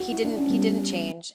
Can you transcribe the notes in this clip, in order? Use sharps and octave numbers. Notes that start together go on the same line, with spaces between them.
F#4
E4
D4
C#4
G3 B3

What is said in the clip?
He didn't. He didn't change.